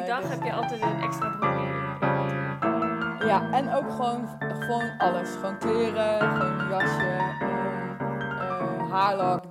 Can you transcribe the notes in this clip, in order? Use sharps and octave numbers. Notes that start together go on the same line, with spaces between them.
C#2 C#3 E3
A5
G5
C#2 C#3 E3 A#5
C#6
E6
F2 C#3 G3 D6
F2 C#3 G3
A1 A2 E3 A#3 E6
E6
F6
A1 A2 E3 A#3 G6
D2 D3 A3
D2 D3 A3 A6
G6
A6
G1 G2 F3 A#3 G6
G1 G2 F3 A#3
E2 D3 A3 F6
F6
E6
F6
E2 D3 A3 A6
A6
A#5
C#2 C#3 G3 A#3
C#2 C#3 G3 A#3
G6
F6
E6
D6
D2 C#3 E3 A#3 C#6
A#5
D6
C#3 E3 A#3 E6